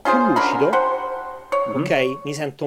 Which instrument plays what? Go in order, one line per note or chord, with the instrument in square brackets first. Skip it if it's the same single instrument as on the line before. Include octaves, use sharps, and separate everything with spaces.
[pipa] C#4 F4 G#4 C5
D3 F#3 A#4 B5
G4 C5 F#5
C#5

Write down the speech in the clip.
più lucido, mm-hmm. ok? Mi sento